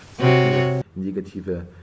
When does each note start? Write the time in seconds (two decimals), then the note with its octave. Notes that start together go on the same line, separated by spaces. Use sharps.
0.19 C3 F#4 C#5